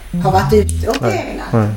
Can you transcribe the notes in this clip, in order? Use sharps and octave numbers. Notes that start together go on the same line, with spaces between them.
F3
D3
F#2
C#3
E2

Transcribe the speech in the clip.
har varit ute och tävlat.